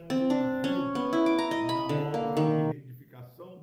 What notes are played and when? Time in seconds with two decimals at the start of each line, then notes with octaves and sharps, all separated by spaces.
0.10 C4
0.30 D4
0.64 C#4
0.95 B3
1.13 E4
1.26 D6
1.39 A#5
1.51 D#5
1.69 B5
1.89 D3
2.14 A#3
2.37 D#3